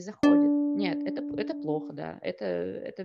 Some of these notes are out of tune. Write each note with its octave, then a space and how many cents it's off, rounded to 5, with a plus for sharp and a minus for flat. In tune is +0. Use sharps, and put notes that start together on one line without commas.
D4 -20